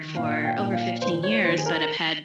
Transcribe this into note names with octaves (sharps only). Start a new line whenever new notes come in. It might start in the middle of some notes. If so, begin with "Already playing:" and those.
Already playing: D#3
A#2 F5
G5
A#2
F5
D#3 C5
C#5
D#3 C5
G#4
A#4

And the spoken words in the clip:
for over 15 years, but I've had